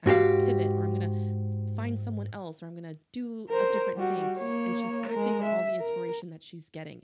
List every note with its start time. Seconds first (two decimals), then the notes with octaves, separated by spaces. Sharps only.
0.06 G#2 F#4 G4 F5
3.49 A#4 C5
3.96 G3 F#4
4.39 A#3 C#5
5.09 G#3 A#4
5.44 E5
5.80 A#4